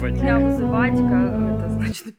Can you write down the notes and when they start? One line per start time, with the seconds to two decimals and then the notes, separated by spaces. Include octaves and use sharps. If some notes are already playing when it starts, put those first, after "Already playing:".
Already playing: B1 B2
0.22 C#4
0.58 F#1 E2 B2 B3
1.32 G#1 G#2 A3